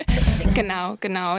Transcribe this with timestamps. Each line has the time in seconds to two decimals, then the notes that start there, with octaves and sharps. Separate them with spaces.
0.08 B3
0.21 B3
0.27 A3
0.44 G3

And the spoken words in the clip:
genau, genau.